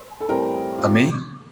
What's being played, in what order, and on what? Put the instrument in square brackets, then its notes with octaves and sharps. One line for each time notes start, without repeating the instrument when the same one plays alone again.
[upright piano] A4
[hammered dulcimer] A2 E3 G3 C4 [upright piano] A#4
[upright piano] F4